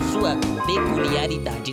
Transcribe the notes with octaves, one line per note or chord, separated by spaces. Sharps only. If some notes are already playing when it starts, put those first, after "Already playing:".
Already playing: C3 D#3
A#4 D5 G5 C6
D#4
A#4 D5 G5 C6
A#2 D3 F4
A2 C3
A#2 D3 A4 C5
D3 F3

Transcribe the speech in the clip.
sua peculiaridade,